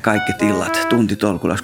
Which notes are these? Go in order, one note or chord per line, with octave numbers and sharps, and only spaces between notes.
F#5
G#3
E4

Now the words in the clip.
kaikki illat tuntitolkulla,